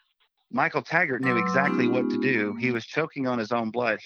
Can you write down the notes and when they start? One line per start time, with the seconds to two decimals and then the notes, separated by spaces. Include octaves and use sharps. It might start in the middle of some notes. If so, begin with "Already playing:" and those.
1.23 F#3 B4 C6 D6 E6
1.65 G#3 B3 C#4 D#4 F4 G4
2.36 A#3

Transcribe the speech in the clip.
Michael Taggart knew exactly what to do. He was choking on his own blood.